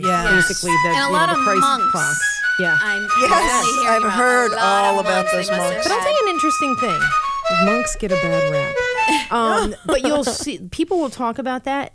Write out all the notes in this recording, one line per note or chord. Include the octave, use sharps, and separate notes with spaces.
E6
F#6
B5
B5
C#6
D#6
E6
E6
F#6
G#6
F#6
F#6
F#6
D#6
C#6
B5
C#6
D#6
D#6
D#6
A5
D#5
D#5
D#5
D#5
C#5
D#5
C#6
D#6
D#6
D#6
E6
F#6
D#6
C#6
E5
D#5
C#5
C#5
C#5
B4
A5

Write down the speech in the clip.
Yes. Basically the and a you know, lot the of Christ monks. clock. Yeah. I'm Yes, constantly hearing I've about heard a lot all of about monks. Those must monks. But I'll had- tell you an interesting thing. Monks get a bad rap. Um, but you'll see, people will talk about that.